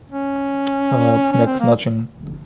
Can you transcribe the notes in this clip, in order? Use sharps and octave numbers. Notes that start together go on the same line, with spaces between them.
C#4
C#4
C4
A#3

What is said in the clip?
а, по някакъв начин